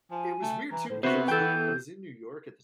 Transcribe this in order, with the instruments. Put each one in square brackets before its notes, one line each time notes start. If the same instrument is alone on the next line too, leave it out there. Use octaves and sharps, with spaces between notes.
[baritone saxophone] F3 [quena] G#5
[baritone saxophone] A3
[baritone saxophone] E3 [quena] A#5
[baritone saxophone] A2 [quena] C5
[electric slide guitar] C3 [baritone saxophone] B3 [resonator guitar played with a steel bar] F#4 C5 [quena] E5
[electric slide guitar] E2 E3 [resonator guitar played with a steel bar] A4 G5 [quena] G6